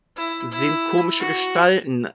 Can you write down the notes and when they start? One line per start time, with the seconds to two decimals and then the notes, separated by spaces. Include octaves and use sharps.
0.17 E4
0.51 E4
1.20 F#4